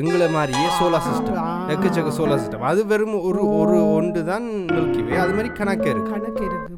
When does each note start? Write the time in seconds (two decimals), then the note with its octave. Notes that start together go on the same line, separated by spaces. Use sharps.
0.06 G4 G5 G#6
0.25 C#5
0.53 G#5 B5
1.05 A3 B3
1.78 G3 A#3
2.25 G#3 E4
3.33 G#3
4.69 G2 C3 F4
5.11 D#1 F3 B6
5.23 F#6
5.64 A3
5.80 C#5
6.36 C5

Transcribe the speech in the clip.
எங்களை மாதிரியே சோலார் சிஸ்டம். எக்கச்சக்க சோலார் சிஸ்டம் அது வெறும் ஒரு ஒரு ஒன்று தான் மில்கி வே அது மாதிரி கணக்கு இருக்கு. கணக்கு இருக்கு.